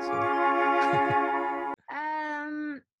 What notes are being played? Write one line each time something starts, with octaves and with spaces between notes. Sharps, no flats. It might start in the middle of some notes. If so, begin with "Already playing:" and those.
Already playing: C#4 F4 G#4
D6
C#6
C6
C#6
C#6
A#5
B5